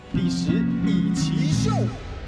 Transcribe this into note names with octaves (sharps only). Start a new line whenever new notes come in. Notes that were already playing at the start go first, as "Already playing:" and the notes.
C3 F3 C4
C3 F3 A#3 C#4
F3 G#3 C#4
D#3 F#3 C4
A#2 G#3 C4